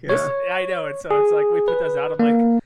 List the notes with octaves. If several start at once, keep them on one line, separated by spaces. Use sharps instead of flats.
C#5
G#4
B4
A#3